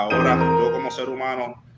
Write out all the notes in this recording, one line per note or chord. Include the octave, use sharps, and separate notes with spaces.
E2 C4 D#6 G6 D#7
A#4